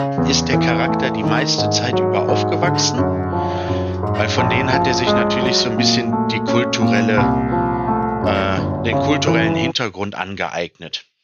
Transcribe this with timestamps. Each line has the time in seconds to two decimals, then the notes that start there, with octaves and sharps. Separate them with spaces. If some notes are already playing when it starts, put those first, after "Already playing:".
Already playing: C#3
0.18 E2
0.53 E3
0.88 A3
1.24 D#3
1.58 G#2
1.93 F#3
2.28 G#2
2.63 D3
2.98 F#2
3.32 F3
3.68 F#2
4.03 G#2
4.38 A#1
4.73 F3
5.07 G#3
5.42 F#3
5.77 A#2
6.13 A3
6.48 C#4
6.82 A#2
7.17 C2
7.52 F3
7.88 A3
8.22 F#2
8.57 G1
8.93 C#3
9.27 E3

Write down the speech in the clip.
ist der Charakter die meiste Zeit über aufgewachsen? Weil von denen hat er sich natürlich so ein bisschen die kulturelle, äh, den kulturellen Hintergrund angeeignet.